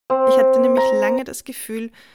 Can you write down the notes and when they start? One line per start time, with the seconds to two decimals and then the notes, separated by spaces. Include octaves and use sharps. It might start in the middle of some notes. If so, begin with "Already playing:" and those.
0.10 C4
0.77 A#5